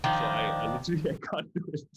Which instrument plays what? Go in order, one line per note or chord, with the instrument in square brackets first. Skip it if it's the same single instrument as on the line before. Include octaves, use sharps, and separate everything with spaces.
[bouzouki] D#3 F3 D4